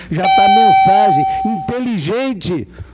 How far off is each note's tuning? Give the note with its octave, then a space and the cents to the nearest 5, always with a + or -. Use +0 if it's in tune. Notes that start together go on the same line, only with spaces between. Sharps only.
G5 -30